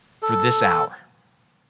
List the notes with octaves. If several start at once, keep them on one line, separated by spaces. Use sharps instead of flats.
A4